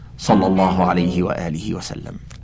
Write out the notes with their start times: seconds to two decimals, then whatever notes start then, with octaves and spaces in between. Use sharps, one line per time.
0.29 A2 F#3 C4
0.57 G3
0.76 B1